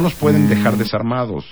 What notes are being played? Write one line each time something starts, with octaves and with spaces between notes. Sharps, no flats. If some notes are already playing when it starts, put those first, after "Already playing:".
G#2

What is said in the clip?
nos pueden dejar desarmados,